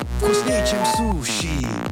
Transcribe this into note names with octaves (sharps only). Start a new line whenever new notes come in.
G#4
D#5
A5